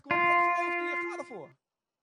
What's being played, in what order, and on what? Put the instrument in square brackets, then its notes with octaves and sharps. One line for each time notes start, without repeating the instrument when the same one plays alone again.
[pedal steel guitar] F4